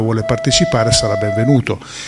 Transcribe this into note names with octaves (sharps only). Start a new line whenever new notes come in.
E5
E5
E5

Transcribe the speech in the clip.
vuole partecipare, sarà benvenuto.